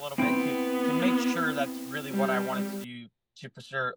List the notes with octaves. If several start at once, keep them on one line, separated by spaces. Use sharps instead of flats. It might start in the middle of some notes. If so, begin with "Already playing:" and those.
B3 C4 E4 G5
G3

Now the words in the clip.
little bit to to make sure that's really what I wanted to do to pursue